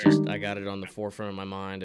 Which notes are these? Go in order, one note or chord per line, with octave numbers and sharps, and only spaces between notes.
D#3 G3 G#3 D4 D#4 G4